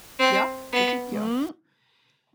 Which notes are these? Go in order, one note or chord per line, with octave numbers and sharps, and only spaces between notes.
C4
B3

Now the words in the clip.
Ja, det tycker jag. Mm.